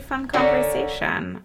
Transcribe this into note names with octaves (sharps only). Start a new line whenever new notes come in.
D3 A#3 C#4 F#4 D5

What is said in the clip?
fun conversation.